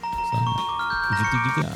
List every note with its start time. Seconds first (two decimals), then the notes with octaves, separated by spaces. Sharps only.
0.03 A#5
0.18 A#5
0.32 A#5
0.47 C#6
0.58 C#6
0.69 D6
0.79 F6
0.90 G6
1.02 G6
1.12 A#5 A#6
1.23 C#6 C#7
1.35 D6 D7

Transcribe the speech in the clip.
sama. Begitu juga